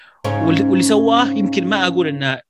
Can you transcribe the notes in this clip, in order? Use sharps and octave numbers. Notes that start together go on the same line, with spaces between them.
G#2 C#3 C#4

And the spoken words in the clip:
واللي سواه يمكن ما أقول إنه